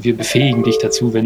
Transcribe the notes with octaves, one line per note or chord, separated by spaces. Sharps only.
E5
D5
F5
G4
A4